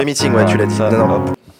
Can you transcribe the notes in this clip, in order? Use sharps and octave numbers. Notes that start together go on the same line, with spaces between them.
G#2 F3 G#3
F#2 C#3 F#3 C4 F#4